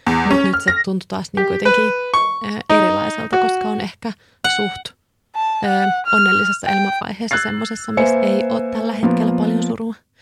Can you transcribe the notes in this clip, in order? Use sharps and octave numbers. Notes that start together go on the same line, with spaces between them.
E2
C#4
F6
A#6
G4
B4
C#6
D#4
F#4
F#5
A5
F#5
F6
G5
E6 F#6 G#6 A6 C7
A#3 B4 C5 E5 G#5 C#7
F3 A#3 B3 F4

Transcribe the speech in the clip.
Mutta nyt se tuntui taas niin kuin jotenkin erilaiselta, koska on ehkä suht– onnellisessa elämänvaiheessa semmoisessa, missä ei ole tällä hetkellä paljon surua.